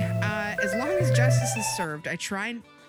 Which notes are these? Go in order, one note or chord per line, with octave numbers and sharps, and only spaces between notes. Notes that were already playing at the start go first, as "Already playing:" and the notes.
Already playing: A2 F3 E5
C5
E5
D5
B2 C5
D5
E5
G5
A5